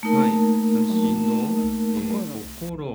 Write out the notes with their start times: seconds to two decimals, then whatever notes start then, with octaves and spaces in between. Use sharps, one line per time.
0.03 A3 A#3 D#4 A#4 A5